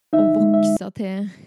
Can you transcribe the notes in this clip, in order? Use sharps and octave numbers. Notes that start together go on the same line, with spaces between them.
D#4 E5
G#3
E5